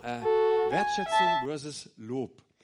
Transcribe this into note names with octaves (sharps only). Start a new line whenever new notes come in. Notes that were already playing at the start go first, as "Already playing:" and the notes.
F#4 A4
G#5
E5 A5